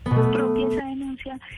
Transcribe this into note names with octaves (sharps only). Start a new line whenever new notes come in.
B3
B2
A3